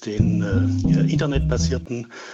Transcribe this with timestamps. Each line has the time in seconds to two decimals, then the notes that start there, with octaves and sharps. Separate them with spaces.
0.19 A2 F3 A#3
0.52 G2 A#3 C4
0.84 D#3 E3 F#3 C4
1.16 D3
1.35 C2 D#3
1.56 E2 E3